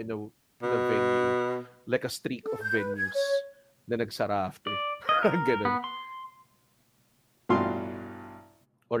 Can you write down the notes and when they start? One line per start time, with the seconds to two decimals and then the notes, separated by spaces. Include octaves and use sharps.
0.63 B2
2.45 A4
2.62 G6
2.77 B4
2.96 G#6
3.14 C#5
4.67 D5
5.09 D#5
5.23 A#4
5.65 B3
5.84 C6
7.49 A1 G2 B2 F4 F5 C6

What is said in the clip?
in a, in a venue? Like a streak of venues na nagsara after. Ganun. Or